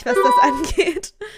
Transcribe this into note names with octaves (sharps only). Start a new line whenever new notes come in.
B4
G4
B5